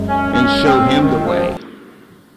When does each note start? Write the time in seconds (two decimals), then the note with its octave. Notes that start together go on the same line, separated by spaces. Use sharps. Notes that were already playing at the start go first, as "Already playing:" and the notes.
Already playing: F#2 G#3
0.08 C#4
0.33 C#4
0.67 C4
1.02 D#3
1.26 F3